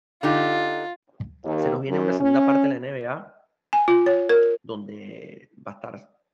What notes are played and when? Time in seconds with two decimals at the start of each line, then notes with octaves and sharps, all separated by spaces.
0.23 D3 D#4 F4 G4
1.44 D#2
1.88 F#2
2.20 C#4
3.73 G#5
3.88 F4
4.06 C#5
4.29 A#4